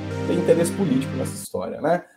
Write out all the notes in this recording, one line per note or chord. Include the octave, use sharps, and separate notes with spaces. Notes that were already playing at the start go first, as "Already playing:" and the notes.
Already playing: G2 D#3 G3 C4
A#4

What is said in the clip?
tem interesse político nessa história, né?